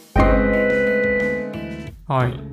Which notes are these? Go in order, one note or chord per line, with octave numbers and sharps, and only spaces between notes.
G1 G#3 C4 B4 D#5 G5 C6